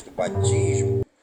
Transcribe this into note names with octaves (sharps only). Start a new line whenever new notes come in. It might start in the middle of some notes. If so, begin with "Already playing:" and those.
A#3
G3
G2
A#2